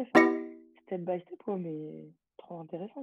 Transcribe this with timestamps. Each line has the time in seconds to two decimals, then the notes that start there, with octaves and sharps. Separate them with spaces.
0.15 B3 E4 G4 D#5 A#6 C#7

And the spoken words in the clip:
Enfin, step by step, quoi, mais trop intéressant.